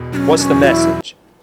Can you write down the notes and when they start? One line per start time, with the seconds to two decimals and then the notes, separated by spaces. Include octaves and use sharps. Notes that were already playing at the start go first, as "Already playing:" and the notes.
Already playing: E1 E2 B2
0.12 F#3 D4
0.16 C#4
0.38 D4
0.42 C#4
0.51 E2
0.63 F#4
0.67 E4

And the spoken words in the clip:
What's the message?